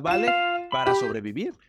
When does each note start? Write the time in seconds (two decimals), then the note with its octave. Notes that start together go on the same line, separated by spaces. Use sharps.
0.07 F4 E7
0.28 F5
0.72 B5
0.87 G4